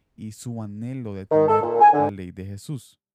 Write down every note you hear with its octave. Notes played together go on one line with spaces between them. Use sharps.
D#3
A4
A#2
G#5
D3